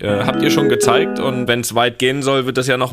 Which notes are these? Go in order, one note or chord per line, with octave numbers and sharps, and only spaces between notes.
C#3 G#3 B3
E4
G#4
G#3 B3 G4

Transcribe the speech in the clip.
Äh, habt ihr schon gezeigt und wenn es weit gehen soll, wird das ja noch